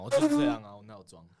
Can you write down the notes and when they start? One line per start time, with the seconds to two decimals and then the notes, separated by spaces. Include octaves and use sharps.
0.12 C#5
0.20 D#4
0.29 D4